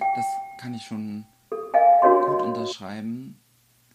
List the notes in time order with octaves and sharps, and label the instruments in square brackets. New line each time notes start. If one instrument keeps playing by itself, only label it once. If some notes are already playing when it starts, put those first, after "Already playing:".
[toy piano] G5
A4
A#4 D#5 F5 G#5
D4 F#4 A#4 C#5 D#5 C6